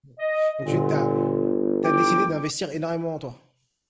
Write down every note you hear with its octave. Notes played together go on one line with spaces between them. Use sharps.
D#5
G1 A#2 D3
E4 G5 D6